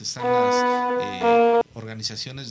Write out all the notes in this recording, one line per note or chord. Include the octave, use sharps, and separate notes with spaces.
B3
A#3